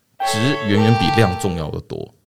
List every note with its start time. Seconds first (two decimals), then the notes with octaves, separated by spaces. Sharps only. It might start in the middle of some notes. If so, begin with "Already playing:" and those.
0.20 A4 C#5 E5 G5
0.74 A3 G4 A#4 A5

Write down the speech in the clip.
值远远比量重要的多。